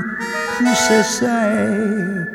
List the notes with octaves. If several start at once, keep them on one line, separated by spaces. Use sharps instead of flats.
A#4
D#5
B4 G#5
A4 B4 E5 F#5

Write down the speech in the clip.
癖さえ